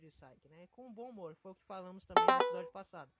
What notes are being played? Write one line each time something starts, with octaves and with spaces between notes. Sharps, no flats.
A4
C4
B4